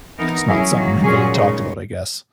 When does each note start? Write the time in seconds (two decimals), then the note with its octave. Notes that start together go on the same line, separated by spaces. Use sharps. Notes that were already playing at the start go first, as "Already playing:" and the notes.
0.17 E3 B3 D#4 A#4
0.46 F#3 C#4 E4 G#4
0.74 D#3 F#3 A#3
1.02 A#2 F#3 C#4 G#4
1.31 C#3 G#3 D#4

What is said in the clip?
it's not something we've really talked about, I guess.